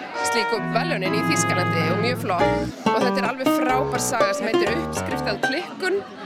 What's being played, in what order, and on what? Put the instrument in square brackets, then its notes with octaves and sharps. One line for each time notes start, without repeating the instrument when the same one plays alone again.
[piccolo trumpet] A#4 [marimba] D5 F#5
[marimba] E3 B3 [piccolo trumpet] F#4
[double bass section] A2 D#3 F3 [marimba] C4 [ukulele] E4 [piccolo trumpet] G#4
[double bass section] B1 [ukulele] D4 G#4 D5 [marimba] D#4 [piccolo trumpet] A#4
[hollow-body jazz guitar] A3
G3
A5
D#4
C#2
B1
D5
F4
D#2
F#2
D2
G5